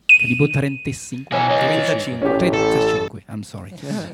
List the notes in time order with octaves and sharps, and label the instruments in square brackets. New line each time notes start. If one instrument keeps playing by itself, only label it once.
[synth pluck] D#7
[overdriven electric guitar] B2 C#5 [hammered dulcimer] E3 A#5
[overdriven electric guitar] C#5 D#5
[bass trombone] A1 [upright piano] C#4 G4
[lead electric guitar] A4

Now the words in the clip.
Calibro 35? 35. 35, I'm sorry.